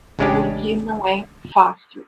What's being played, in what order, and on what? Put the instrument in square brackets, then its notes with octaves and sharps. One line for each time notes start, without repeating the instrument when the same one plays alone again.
[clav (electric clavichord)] A1 C#3 G#3 C#4 D4 G4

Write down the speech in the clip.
porque não é fácil